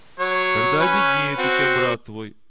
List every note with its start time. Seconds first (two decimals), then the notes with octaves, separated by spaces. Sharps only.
0.19 F#3 C#5
0.81 C#4 B4
1.39 C4 F#4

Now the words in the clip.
Когда обеднеет у тебя брат твой,